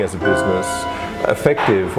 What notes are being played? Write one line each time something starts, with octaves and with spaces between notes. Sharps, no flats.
C#3 E4 G4 C5 F5 B5 F#6